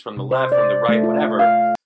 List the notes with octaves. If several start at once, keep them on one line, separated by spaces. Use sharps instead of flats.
C3
C5
D5
A3
F4
F5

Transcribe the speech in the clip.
from the left, from the right, whatever?